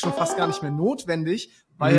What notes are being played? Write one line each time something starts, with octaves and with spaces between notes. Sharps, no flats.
C#4
E4
G4
G4